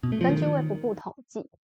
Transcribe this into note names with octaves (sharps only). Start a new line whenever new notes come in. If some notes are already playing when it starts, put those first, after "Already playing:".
B2
A3
F3
D#3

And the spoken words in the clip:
根据卫福部统计，